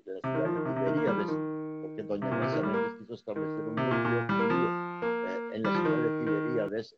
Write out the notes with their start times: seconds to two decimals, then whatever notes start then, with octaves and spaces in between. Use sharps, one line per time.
0.24 C3
0.34 D#3
0.45 F3
0.55 D#3
0.65 C3
0.76 C3
0.86 D#3
0.97 A#3
1.07 G3
1.17 F3
1.28 D#3
2.22 C3
2.31 A#2
2.42 C3
2.52 D#3
2.63 G3
2.73 A#3
3.36 D#3
3.77 C3
3.91 A#2
4.05 A#2
4.29 G3
4.39 A#3
4.50 F3
5.02 A#3
5.64 G3
5.74 F3
5.85 D#3
6.26 D#3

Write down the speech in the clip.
ciudad de Tiberíades, porque doña Gracia Méndez quiso establecer un núcleo judío eh, en la ciudad de Tiberíades.